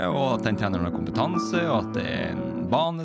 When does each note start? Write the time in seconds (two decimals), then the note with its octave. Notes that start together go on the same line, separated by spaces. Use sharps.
0.11 F#3
0.32 A2
0.52 F#3
0.73 B3
0.93 A2
1.14 A2
1.33 A2 D6
1.54 A2
1.74 A2
1.94 B3
2.15 F#3
2.36 F#3
2.55 B2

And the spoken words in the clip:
og at den treneren har kompetanse, og at det er en bane